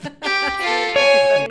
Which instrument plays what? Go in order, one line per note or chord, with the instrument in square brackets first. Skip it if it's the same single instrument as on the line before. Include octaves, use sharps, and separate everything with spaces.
[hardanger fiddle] G4
F4 A4
[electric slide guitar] C#5 [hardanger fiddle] G#5